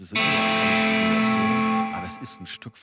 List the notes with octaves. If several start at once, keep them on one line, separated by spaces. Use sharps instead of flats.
A3 C4